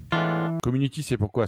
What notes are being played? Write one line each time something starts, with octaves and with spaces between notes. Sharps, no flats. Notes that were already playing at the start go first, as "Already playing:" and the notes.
A2 E3 G#3 B3 D4 F4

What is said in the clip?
Community, c'est pourquoi?